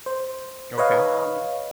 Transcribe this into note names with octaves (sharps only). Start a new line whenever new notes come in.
C5
B4 C#5 D#5 F5